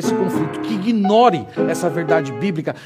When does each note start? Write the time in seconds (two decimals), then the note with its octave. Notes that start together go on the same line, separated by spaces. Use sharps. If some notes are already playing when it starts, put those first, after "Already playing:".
0.03 B2 A3 A#3 A4
0.33 C#2 G#2
1.04 F#5
1.56 E3 G#3 C4
2.08 C#4 G#4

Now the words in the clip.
esse conflito, que ignore essa verdade bíblica,